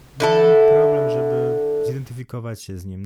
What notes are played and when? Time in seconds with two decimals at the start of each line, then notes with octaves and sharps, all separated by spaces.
0.20 D3 E4 A4